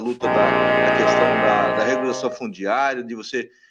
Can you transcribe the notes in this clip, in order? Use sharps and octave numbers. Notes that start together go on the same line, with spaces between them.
A#1 C3 G#3 D#5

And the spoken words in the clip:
luta da, da questão da, da regulação fundiária, de você